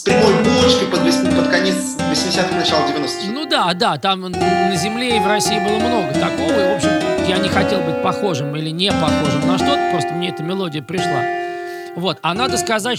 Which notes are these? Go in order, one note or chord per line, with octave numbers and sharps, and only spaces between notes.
B3 C#4
A#3
A3 B3
B3 C#4
C#4
C4 D4
C4 D4
D#4
C4 D4
C4 D4
D4 E4
E4 F#4
F4 G4
F4 G4
F#4
F4 G4
F4 G4
F#4 G#4
F4 G4
F#4
D#4 F4
D4 E4
E4
C#4 D#4
D#4 F4
E4 F#4
D4 E4
C#4 D#4
C4
B3 C#4
C4 D4
C4 D4
C4 D4
C4 D4
F4 G4
F4 G4
F#4
F4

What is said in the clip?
прямой бочкой под, под конец 80-х, начало 90-х. Ну да, да, там на Земле и в России было много такого, и, в общем, я не хотел быть похожим или не похожим на что-то, просто мне эта мелодия пришла. Вот, а надо сказать,